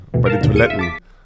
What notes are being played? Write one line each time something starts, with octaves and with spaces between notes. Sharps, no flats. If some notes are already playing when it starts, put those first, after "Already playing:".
D2 B2 E3
A#4 F5 A5
D#2 B2 D3 D#3
E2 G#4 C#7 D#7
F4 E5
A5 D6 B6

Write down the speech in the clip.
bei den Toiletten,